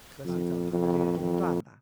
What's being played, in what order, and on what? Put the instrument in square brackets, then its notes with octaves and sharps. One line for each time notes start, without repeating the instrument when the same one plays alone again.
[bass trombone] F2
F2
F2